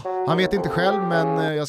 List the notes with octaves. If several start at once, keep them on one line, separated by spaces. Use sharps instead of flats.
F#3
D#2
F2
G4
C#3